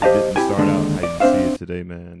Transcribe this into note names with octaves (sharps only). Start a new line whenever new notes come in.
G4 C5 D5 D#5 F5 A5
C4 E4 G4 G5 G#5
D#2 D3 G#3 D4
D5
C4 D4 C5 E5 F5